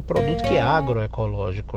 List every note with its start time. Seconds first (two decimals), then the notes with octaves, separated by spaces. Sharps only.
0.16 A#3
0.44 C#4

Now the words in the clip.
produto que é agroecológico,